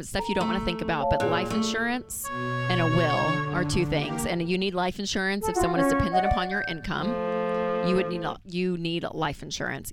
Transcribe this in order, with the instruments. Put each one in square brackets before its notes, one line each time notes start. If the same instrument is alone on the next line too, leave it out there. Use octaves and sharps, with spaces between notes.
[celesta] A4 A#5
[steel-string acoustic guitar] A3
[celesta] C#5 F5 A5
[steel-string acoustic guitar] A#2 [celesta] F4 G#4 F#6
[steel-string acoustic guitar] A3
[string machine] B2 [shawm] C#5
[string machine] D3
A#3 G4 A#4
[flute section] A4
F4 F#4
C#4
D#5 F#5
D5
G6
[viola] F3 A3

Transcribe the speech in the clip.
It's stuff you don't want to think about, but life insurance and a will are Mm-hmm. two things. And you need life insurance if someone is dependent upon your income you would need you need life insurance.